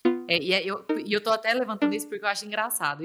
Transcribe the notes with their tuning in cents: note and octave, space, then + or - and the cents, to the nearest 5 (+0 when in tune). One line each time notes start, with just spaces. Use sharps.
B3 +15 F4 -5
D#4 -5 A#4 -30
D4 +0 A#4 -15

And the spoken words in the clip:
É, e, é, eu, e eu tô até levantando isso porque eu acho engraçado.